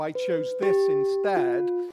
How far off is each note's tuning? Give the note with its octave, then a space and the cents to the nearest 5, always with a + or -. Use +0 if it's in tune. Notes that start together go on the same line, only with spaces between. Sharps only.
B4 +40
G4 +0
F4 +25